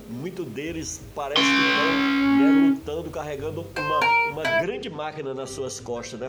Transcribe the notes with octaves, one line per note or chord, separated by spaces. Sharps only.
C#4 C6
C5
A#4
E4